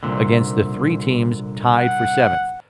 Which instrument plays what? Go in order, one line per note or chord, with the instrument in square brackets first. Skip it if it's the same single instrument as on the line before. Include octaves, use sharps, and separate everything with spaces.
[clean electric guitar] C2 A#2 D3
[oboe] F#5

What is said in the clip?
against the three teams tied for seventh